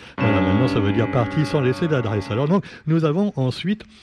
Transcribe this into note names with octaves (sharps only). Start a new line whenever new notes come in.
G2 C#4 E7